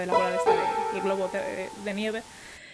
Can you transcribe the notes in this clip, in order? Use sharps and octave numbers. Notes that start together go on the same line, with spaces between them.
B4 E5 B5
G4 A4 A#4 G#5 A5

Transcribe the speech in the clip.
de la bola de esta, de, del globo de, de nieve.